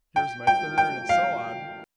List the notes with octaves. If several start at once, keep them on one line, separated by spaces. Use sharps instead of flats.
G5
G5
G5
F5